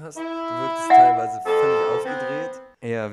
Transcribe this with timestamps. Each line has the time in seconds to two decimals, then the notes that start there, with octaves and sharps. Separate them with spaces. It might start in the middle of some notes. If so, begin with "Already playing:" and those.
0.17 E4
0.90 E5 F#5
1.46 F2 A4
2.05 B3 C4